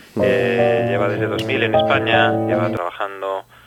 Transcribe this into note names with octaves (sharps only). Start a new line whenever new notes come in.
A#2 C5 D#5
A#2
A#2 D5 F#5
A#2
A2
A2
A2
A2
A2 D#5 G5
A2
A2 D5 F#5
A2
A#2 C5 D#5